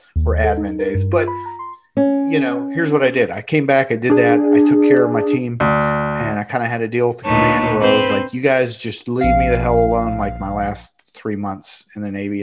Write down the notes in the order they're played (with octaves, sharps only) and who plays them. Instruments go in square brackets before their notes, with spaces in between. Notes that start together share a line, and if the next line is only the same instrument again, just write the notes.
[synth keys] D#2
A4
D#4
A#4
G2
F4
B5
A#5
C6
[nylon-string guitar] C#4
[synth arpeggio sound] D4 G#4
[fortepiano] D2
[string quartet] D2 A#2 D#4 B4 C#5 A5
C4 B4 C5
[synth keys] A#1 F5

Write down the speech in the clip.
were admin days. But you know, here's what I did. I came back, I did that, I took care of my team, and I kind of had a deal with the command where I was like, "You guys just leave me the hell alone." Like my last three months in the Navy,